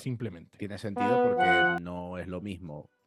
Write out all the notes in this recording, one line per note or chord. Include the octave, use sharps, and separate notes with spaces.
B3
F3 F#5